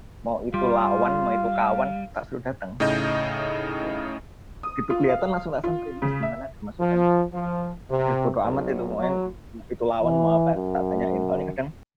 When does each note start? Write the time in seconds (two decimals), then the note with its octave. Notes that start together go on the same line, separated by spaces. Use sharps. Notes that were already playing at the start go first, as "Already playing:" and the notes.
0.54 G3 F4 F5
2.80 A2 C#3 D#4 D#5 G6
4.63 D#6
4.90 F4
5.09 F5
5.64 F4
6.02 C#3
6.23 E5
6.79 F3
7.33 F3
7.90 C3
8.42 B1
8.98 F#3
10.02 E3
10.55 F#2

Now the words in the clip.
mau itu lawan mau itu kawan tak suruh datang okay. begitu kelihatan langsung tak samperin mas gimana ada masukan? Ya bodo amat itu main itu lawan mau apa tak tanyain. Soalnya kadang